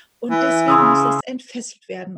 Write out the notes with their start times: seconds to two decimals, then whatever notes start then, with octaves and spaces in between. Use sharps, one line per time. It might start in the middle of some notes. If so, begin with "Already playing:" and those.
0.31 E3
0.68 C#3 C6 D#6 E6